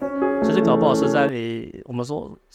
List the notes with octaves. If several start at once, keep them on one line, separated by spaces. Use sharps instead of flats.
C#4
G#4
A3
E3
C#4
G#4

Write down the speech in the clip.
其实搞不好是在你我们说，